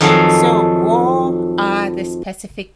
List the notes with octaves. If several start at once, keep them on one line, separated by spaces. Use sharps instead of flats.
F2 D#3 F#3 G#4 A4 F5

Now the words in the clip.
so, what are the specific